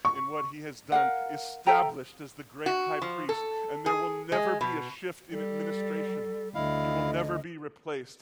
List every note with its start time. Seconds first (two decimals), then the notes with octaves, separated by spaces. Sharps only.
0.05 C#6
0.92 A#4 F5 F#5
1.66 A4 E5 G5 A#5
2.66 F#4
3.02 F3
3.29 A4
3.86 G#4
4.32 G#3
4.61 B2
5.33 G3 A4
6.55 D2 E4 D#5 F5